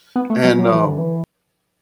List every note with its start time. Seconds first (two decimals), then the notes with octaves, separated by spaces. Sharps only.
0.16 B3
0.30 A3
0.44 F#3
0.59 F#3
0.72 E3
0.86 D3
0.98 E3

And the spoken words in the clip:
And um,